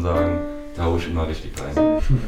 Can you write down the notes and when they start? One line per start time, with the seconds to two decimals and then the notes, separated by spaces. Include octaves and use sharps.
0.15 D4
1.77 D#4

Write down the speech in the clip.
sagen, da hole ich immer richtig rein.